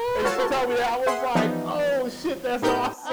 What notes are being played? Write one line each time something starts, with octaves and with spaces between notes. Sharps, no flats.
F4 F#4 A4 C#5 A5
G#4 E5 F#5 C6
E3 F3 G3 B3 D#4
A2 D#4 G4 A#4 G6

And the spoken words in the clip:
and she told me that I was like, oh shit, that's awesome.